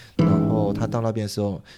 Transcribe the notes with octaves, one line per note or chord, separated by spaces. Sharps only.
A1 G#2 E3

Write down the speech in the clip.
然后他到那边的时候，